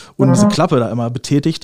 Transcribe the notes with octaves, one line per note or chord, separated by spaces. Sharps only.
G3
F3
G#3